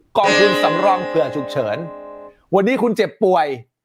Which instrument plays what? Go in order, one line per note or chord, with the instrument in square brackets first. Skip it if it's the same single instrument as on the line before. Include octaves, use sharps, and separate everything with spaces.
[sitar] G#3 C4 D4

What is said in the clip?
กองทุนสำรองเผื่อฉุกเฉินวันนี้คุณเจ็บป่วย